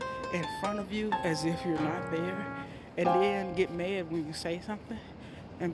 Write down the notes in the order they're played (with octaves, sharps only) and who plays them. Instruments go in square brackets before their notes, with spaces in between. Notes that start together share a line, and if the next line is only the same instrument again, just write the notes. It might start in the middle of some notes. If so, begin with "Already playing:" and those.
[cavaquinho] C5
C5
A5
D#5
[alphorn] C4 [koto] C#5 [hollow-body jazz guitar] A5
[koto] A#2 C#3 F3 [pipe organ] C#4
[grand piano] C5 F5 G5 G#5 D6